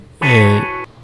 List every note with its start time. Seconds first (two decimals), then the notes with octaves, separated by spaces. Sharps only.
0.21 E4 F#4 B4 C#5 G#5 A5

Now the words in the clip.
eh,